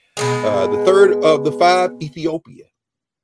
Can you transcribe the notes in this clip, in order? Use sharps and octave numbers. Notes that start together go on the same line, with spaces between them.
B2 E3 G#3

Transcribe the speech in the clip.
Uh, the third of the five, Ethiopia.